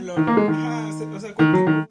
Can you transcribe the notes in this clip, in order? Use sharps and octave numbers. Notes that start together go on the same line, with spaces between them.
D#3
A#3
G#3
D#3
D#3
F#3
D#3